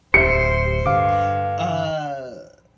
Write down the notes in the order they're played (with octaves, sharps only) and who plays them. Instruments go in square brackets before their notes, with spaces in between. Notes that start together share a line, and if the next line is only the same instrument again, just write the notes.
[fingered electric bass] D1 [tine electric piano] G4 E5 [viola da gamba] C5 [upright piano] C#7
[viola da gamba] G2 [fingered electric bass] D3 [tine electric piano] F5 D6